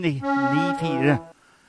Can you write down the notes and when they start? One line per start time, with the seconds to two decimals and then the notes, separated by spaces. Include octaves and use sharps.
0.22 C#4
0.78 E3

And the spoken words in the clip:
9,4